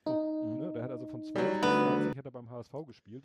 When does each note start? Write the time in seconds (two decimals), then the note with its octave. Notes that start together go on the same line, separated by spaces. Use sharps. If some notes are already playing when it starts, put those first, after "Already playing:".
0.06 D#4
1.36 F#3 G3
1.63 D2 B3